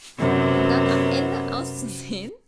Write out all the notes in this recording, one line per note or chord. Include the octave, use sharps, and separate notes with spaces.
F#2 C3 B3